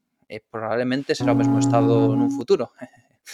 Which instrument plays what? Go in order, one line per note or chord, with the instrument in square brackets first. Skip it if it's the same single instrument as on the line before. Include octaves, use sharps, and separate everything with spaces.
[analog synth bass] B2 [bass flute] C#4